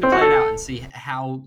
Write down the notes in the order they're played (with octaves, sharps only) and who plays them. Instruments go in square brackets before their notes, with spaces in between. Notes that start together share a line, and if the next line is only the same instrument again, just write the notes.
[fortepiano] C4
F#4
A4